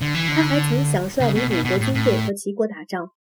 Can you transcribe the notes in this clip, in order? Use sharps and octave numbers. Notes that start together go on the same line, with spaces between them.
D3
E3
D3
C#3
B2
B2
B2
A2
A2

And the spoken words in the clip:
他还曾想率领鲁国军队和齐国打仗，